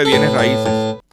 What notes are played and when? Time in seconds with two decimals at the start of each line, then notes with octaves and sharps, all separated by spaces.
0.05 A4
0.12 A2 B4
0.39 A2
0.66 A2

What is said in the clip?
de bienes raíces.